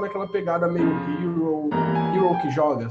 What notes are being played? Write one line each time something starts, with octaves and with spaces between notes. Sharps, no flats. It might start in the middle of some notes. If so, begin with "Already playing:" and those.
Already playing: C6
F2 C#3 F3
F2 E3 G3 A#3 A#5
G#5
G#5
G5